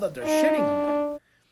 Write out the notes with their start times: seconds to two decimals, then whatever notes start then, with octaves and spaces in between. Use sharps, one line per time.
0.23 D#4
0.57 D4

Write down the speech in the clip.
that they're shitting on them.